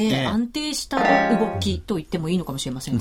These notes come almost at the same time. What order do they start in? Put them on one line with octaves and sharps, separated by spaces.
F3 G#3 G4 C#4